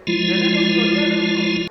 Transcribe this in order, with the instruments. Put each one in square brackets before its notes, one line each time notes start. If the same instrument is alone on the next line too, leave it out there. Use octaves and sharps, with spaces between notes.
[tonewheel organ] F3 G#3 E4 F4